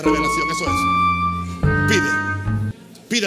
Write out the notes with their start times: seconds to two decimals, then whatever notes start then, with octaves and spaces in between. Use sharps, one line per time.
0.05 A#1 D#4 A4 C#6
0.66 F2 C#4 D6
1.63 G2 D3 D#4
2.45 G#2 A3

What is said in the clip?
revelación. Eso es. Pide. Pide